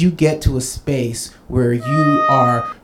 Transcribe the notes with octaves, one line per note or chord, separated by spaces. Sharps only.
D#5